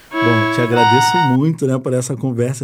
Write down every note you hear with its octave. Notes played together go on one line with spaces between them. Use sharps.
E4 C#5
F#5 A#5